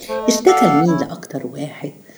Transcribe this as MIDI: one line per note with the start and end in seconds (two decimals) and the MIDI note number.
0.09 0.39 57
0.09 0.21 72
0.23 0.39 75
0.47 0.80 69
0.47 0.80 74
0.47 0.80 77
0.47 0.85 78
0.87 1.03 61
0.87 1.02 64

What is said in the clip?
اشتكى لمين لأكتر واحد؟